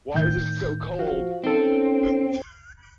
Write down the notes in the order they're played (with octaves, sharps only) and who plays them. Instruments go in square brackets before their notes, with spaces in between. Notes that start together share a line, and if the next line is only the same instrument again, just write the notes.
[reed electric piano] A2 D#3 G6
[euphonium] F3 [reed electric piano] F#4 F5
[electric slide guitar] C4 [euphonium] C#4 [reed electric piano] D#4 A4